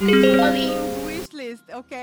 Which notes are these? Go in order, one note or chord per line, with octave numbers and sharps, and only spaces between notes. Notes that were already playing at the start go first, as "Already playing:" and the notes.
Already playing: G3 G4
C4 G#4
C5
C4
F5